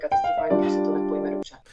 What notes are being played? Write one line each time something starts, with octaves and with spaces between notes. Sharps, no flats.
G5
F5
E5
G3 D4 F4 D5